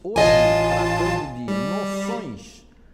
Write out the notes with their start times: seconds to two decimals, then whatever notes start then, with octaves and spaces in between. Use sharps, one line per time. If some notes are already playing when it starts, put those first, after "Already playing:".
0.16 A1 F4 D#5 G#5 A5
1.48 G3